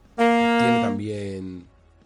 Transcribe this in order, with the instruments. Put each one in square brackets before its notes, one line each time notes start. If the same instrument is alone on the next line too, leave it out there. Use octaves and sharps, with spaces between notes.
[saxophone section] A#3